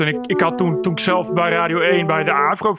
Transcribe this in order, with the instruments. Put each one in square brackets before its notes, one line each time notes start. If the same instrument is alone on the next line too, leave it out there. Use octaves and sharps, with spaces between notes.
[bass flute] B3 [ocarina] A4
[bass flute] D4 [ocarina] F#4
[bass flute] B3
[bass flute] A3 [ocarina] F#4
[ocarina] E4
F#4
A4
B4
A4
[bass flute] G3 [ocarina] G4
[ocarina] G4
A4
A4